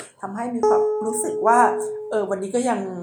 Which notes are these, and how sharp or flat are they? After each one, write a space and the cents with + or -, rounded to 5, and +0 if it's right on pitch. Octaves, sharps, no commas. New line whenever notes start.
G#4 +45